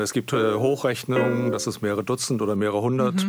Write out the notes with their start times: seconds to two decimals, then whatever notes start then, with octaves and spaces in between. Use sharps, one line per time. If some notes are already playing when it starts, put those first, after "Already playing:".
0.32 D4 F4 A#4 C#5
1.15 A3 D4 F#4 A4 C5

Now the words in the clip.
Es gibt äh, Hochrechnungen, dass es mehrere Dutzend oder mehrere hundert mhm.